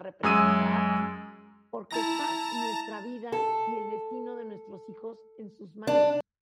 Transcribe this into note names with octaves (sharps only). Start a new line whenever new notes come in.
F#2 G#3 G#5 D#6 E6 D#7
E4 A5 A#5 A#6
A4
D4